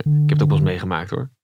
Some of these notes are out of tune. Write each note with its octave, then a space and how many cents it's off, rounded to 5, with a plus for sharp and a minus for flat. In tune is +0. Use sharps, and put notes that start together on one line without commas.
D3 +20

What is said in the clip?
Ik heb het ook wel eens meegemaakt hoor.